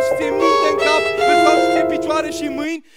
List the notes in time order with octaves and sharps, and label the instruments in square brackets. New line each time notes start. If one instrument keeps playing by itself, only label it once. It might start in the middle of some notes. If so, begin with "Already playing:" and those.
Already playing: [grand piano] C5 E5
C5
A#4
G4
[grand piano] A#4 [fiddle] C#5
[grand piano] G#4
G4
G#4
[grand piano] A#4 [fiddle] E5
[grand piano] G#4
[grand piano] G#4 [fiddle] F5
[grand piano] F4
E4
A#4
C5
E5